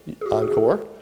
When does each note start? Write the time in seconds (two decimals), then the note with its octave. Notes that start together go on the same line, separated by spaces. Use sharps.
0.21 G#4
0.26 F#4
0.42 G#4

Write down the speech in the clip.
encore,